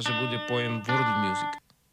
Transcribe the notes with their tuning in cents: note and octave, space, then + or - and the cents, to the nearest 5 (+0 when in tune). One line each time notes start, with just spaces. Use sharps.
D4 +40
D4 +5